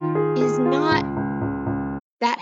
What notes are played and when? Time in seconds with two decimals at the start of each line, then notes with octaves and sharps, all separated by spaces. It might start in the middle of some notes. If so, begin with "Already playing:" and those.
Already playing: D#3 F4
0.15 G#4
0.41 G#4
0.66 F4
0.91 C#2
1.16 C#2
1.41 C#2
1.66 C#2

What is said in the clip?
is not that